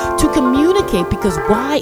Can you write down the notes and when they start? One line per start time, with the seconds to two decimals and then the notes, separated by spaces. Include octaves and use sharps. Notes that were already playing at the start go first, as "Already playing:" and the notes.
Already playing: A3 C4 F4 F5 G5 A5
0.21 D5
0.45 F4
0.55 G4
0.77 G4
1.00 G4
1.21 A#4
1.29 A4
1.37 G4
1.45 A4
1.55 A#4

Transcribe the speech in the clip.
to communicate because why?